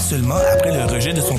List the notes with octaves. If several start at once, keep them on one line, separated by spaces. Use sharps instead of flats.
C#4
G3 A3 G#4 D6
D#4 B4 E5
F4 E6
F#4 C#5 A#5